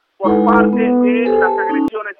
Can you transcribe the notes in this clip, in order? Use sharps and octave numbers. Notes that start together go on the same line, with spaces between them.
G#3 D#4 E4 A4 B4 F#5
B3 B4
G4 A4 C5 G#5
A5
C#4 D#4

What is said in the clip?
por parte de las agresiones.